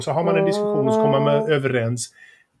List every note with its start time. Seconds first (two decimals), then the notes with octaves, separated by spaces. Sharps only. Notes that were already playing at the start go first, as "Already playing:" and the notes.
0.23 G3
0.53 G#3
0.84 A3
1.14 A3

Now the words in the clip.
Så har man en diskussion och så kommer man överens.